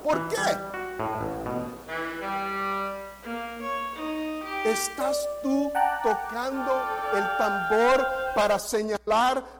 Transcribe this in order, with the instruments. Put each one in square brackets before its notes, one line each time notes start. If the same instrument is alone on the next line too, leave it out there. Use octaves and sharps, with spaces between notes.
[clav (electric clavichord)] E3
G3
F#4
A2
A1
B2
[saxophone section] E3
G3
[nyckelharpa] A#3
C#5
D#4
G4
[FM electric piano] D5
F#5 G5 A5 A#5 D6 F#6
[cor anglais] F4 [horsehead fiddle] A4 D5 [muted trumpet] G5
[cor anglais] F5
[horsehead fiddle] C5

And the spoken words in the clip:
¿Por qué? ¿Estás tú tocando el tambor para señalar